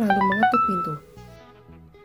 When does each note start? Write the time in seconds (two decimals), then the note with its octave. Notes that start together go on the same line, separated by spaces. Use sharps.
0.10 G5
0.21 B5
0.32 A6
0.43 F#5
0.54 E6